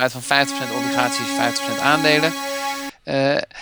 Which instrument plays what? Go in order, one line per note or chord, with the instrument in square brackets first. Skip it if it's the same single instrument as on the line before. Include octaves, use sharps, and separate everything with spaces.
[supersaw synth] C#4 G#5 C#6 B6